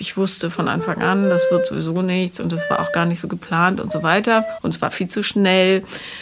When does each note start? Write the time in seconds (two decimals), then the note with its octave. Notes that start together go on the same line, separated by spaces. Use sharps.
0.56 G#4
0.77 A4
1.00 A#4
1.21 C5
2.56 D5
3.89 D#5
4.33 E5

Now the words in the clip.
Ich wusste von Anfang an, das wird sowieso nichts und das war auch gar nicht so geplant und so weiter und es war viel zu schnell.